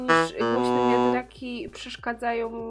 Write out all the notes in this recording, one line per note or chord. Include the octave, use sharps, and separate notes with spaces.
E3
A#2
B2